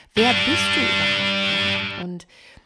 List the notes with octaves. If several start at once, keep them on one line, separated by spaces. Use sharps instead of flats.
G3 D4